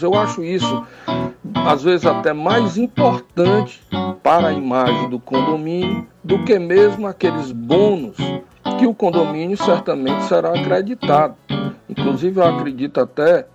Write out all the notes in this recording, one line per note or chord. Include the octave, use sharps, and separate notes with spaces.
A#2 A#3 D4 A#4 D5
A#2 A#3 D4 A#4 D5
E2 B2 F#3 C#4 E4
E2 B2 F#3 C#4 E4
A#2 G3 C#4 E4 G4
A#2 G3 C#4 E4 G4
B2 F#3 B3 F#4 B4
B2 F#3 B3 F#4 B4
G2 F#3 C#4 F#4
G2 F#3 C#4 F#4
D3 G3 A#3 E4 B4
D3 G3 A#3 E4 B4
F#2 E3 A#3
F#2 E3 A#3
A#2 A#3 D4
A#2 A#3 D4
E2 C#3 F#3 C#4
E2 C#3 F#3 C#4
G3 B3 D4
G3 B3 D4
G3 A#3 C#4 E4
G3 A#3 C#4 E4
D3 F#3 C#4
D3 F#3 C#4
D2 C#3 G3 A#3
D2 C#3 G3 A#3
C#3 E3 B3 F#4